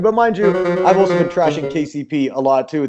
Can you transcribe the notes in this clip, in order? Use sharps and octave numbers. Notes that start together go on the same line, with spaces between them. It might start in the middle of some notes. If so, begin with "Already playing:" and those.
F3
F#3
F3
F#3
F3
F#3
F3
D3
C#3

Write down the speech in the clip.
But mind you, I've also been trashing KCP a lot too.